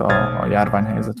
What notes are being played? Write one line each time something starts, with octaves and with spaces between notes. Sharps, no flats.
B1 C5 D#6 F6 G#6 A6